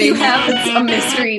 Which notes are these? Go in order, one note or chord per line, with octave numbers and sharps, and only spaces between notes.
E4
A2 B3
C#3 F#5
A#3
B3 D#4
C4 C#4